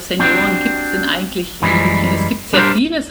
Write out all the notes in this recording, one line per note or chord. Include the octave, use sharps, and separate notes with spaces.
C4 D4 F#4 G4
F#2 E3 G3 G#3
G3 D4 G4 A#4 C5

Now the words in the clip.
Senioren gibt es denn eigentlich in München. Es gibt sehr vieles,